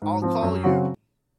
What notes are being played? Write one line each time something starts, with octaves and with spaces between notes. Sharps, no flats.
G#2
F3 C4
F#2
C#3 F#3 C4 F#4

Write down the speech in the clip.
I'll call you,